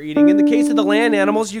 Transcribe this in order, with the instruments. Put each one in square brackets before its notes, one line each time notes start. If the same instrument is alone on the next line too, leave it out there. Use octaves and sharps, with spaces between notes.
[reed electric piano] D4